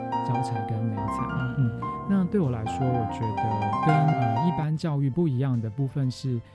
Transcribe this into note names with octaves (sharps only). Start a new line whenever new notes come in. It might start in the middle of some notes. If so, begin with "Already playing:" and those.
Already playing: A#2 C4 G5
A#2 A#5
A#2 G5
A#2 G5
C4
C2 A#5
C6
A#2 D6
F6
A#3 F6
A#3
D2 C6
A#3
F2
F2
F2 G5
F5
D3
G5
C4 A#5
A#5
G3
G5
G3 A#5
G5
C3 C6
G5
F5
C3 G5
F5
C3
G5
C3 A#5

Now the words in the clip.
教材跟美材。嗯嗯，那对我来说，我觉得跟呃一般教育不一样的部分是。